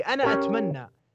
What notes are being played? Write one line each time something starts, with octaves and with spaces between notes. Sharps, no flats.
C#4 G4 A#4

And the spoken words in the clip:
أنا أتمنى